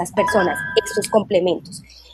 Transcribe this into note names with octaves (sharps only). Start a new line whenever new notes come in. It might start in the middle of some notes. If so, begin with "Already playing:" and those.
B5
G#6
G6